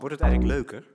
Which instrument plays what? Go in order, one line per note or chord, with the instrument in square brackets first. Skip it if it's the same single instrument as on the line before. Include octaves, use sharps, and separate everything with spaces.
[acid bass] B1